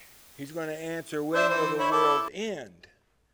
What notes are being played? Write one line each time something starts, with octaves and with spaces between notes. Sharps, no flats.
D4 C5 E5
E3 C5
E4 C#5 B5
E4 A4 D6